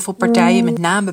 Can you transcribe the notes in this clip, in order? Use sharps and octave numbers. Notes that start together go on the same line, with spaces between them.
A#3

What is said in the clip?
veel partijen, met name